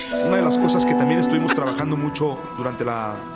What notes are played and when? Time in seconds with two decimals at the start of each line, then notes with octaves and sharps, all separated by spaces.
0.11 B3 B4 D5 E5
0.60 G4 G#5
1.20 C#4 F#4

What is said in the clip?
Una de las cosas que también estuvimos trabajando mucho durante la